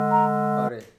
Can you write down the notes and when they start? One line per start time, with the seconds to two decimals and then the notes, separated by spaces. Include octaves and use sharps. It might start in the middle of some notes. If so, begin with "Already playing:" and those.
Already playing: D3 G#3
0.12 A#5